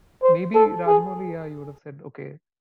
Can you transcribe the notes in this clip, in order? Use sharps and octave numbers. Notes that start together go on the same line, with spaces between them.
C5
A4
G#4